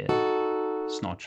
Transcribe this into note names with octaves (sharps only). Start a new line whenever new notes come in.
D#4 F#4 A4